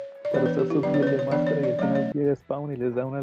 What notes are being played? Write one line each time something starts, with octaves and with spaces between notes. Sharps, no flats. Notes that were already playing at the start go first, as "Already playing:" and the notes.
Already playing: C#5
D5
E3 B3 D4 C#5
B4
G4
E4
D3 F#3 B3 D4 D5
C#5
B4
C#5
C#5
E3 B3 D4 D5
C#5
D5
F#3 A3 C#4 C#5
C#5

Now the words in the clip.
para usar su piel de máscara y al final llega Spawn y les da una